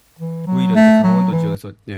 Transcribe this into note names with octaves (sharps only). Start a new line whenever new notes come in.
E3
F#3
A3
F#3
E3